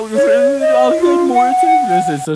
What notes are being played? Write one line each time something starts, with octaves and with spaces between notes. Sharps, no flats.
C#5
D#5
F4
F#5
F#5